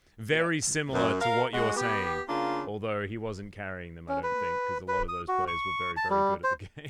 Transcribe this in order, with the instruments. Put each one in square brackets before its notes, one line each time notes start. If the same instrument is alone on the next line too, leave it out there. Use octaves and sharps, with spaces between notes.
[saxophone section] F#2
A#4 F5
G#3 F#4
B3 G4
C#3 A#3 D4 F4
[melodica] C#4
B4
B4
D#6
F#4
C#6
A5
G3
C5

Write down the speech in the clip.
very similar to what you're saying. Although he wasn't carrying them, I don't think, because a lot of those players were very, very good at the game.